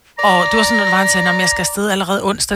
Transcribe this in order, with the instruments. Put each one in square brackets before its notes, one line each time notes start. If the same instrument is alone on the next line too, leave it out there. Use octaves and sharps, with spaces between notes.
[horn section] D5 A#5 [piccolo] A#6